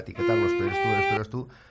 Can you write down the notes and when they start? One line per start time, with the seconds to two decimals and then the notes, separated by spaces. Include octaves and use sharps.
0.18 F4
0.71 G4